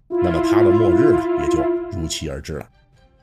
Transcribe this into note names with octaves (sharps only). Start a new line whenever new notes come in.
E4 F4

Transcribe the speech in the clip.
那么他的末日呢，也就如期而至了。